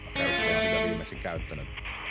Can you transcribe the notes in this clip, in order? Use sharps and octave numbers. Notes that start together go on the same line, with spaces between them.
C#4
F4
A3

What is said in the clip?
käyttäjä on sitä viimeksi käyttänyt.